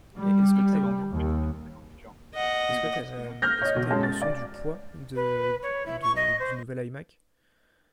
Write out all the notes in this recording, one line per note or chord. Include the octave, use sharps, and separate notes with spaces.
G3
D#2
D#5 F#5
F6 G6 A#6
C#5 D#5
B1
F#2 G#3 C#4 A5
A6
D5
B4
C#5
E4
C#6
D#5
C5